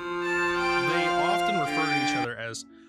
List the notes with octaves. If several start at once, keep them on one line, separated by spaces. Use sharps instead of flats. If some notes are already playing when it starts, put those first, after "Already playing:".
Already playing: F3
A5
G5
F5
D3 G5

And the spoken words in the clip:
They often refer to each other as